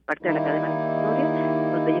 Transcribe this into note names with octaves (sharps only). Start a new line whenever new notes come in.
D#3 G3 A#3 D#4 E4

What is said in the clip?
parte de la cadena de custodia, donde ella